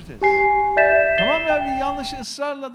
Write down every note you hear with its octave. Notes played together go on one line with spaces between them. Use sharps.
G4 G#5 C7
D5 E5 G6 A6 B6 E7
A6 C7 E7 G7
G5